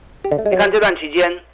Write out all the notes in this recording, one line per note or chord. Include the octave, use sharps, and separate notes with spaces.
G4
D3
A3
G#3
F#3